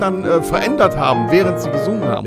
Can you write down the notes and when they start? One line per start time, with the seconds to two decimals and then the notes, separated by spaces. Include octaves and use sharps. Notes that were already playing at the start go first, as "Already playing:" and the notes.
Already playing: D3 G3 F4
0.23 D3 F4
0.38 G4
0.53 G3 A#4
0.68 D5
0.83 A#2 D#5
0.97 G5
1.12 F3 G#5
1.28 D#5
1.42 A#2 D#5
1.64 D5
1.73 G#3 D#5
2.02 G3 D5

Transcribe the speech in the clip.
dann äh, verändert haben, während sie gesungen haben.